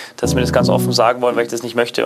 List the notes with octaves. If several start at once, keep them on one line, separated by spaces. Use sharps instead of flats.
E2 C#3 G#3 B3
B2 F#3 C#4